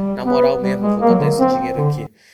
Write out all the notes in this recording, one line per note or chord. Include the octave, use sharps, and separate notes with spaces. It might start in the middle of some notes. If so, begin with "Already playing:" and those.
Already playing: G3
B3
G3
G#3
A#3
F#3
D3
C4
D3